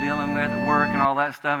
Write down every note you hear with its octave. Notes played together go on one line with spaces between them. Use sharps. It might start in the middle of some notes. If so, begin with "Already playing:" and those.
Already playing: A#2 G3 D4 A5
A5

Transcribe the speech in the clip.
dealing with at work and all that stuff.